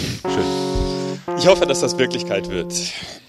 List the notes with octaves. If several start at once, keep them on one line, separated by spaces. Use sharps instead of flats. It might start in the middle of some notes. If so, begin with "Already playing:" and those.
C#3 F#3
F3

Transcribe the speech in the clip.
Schön. Ich hoffe, dass das Wirklichkeit wird.